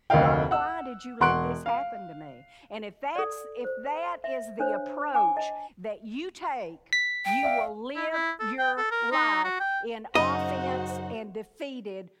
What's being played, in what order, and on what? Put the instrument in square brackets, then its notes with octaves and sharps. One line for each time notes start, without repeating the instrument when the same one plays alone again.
[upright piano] F1 D2 A#3 D#5 F5 G5
F#5 E6
E1 F#5 C6 C#6 F#6 D7
F5
[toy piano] A4 D5
C5
E5
D4 C5 C#5
G#5 D6
D#5 A5
[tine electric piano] B6
[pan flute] G5
[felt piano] D5 E5 F5
[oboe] E4
E4
A4
G5
A4
A#4
D#4
F#4
G5
[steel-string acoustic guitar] F#2 C#3 D#4 [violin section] F#4 C5 F#5 [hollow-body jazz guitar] D#5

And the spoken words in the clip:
God, why did you let this happen to me? And if that's if that is the approach that you take you will live your life in offense and defeated